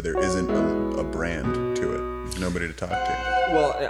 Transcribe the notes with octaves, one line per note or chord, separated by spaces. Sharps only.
F#4 C#5
G#3 B3 E4
B2
C5 F#5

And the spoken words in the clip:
there isn't a, a brand to it there's nobody to talk to Well,